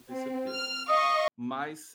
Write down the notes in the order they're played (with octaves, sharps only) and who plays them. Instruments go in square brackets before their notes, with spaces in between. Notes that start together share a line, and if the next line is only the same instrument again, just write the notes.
[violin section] C4
F6
[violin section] D#5 F5 C#6 [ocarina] D#6